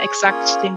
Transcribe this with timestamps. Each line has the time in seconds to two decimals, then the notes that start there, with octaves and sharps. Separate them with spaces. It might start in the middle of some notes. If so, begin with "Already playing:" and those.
Already playing: G#4 C#5
0.27 A#3 C#4 F4 G#4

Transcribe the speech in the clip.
exakt den